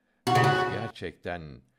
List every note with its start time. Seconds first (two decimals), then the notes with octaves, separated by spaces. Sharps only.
0.27 F#4
0.35 C#3
0.44 F#4